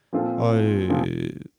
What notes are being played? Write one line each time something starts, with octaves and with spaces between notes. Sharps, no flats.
A#2 F3 C4 F4 A4
A#2 F3 C4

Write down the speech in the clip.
at øh,